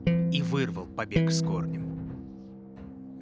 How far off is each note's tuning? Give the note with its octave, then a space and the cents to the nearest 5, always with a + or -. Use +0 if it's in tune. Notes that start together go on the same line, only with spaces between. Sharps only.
F3 -40
E3 -15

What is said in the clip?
и вырвал побег с корнем.